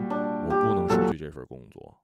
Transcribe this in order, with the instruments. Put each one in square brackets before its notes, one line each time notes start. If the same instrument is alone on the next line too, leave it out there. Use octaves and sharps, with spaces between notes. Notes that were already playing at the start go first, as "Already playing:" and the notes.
Already playing: [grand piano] A#2 G3 F#4
[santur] D4
G4
[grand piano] A#2 F#3 [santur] A4